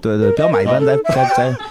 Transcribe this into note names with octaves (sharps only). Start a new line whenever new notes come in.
A#4
D#5
A#4
D#5
A4
E5
G5
G5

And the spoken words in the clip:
对对，彪马一般在在在